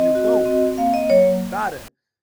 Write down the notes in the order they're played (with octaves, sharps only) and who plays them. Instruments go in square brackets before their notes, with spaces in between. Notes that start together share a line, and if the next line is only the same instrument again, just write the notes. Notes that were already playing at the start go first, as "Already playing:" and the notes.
Already playing: [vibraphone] C4 D#5
F#4
C4
A#3 F5
D#5
F#3 C#5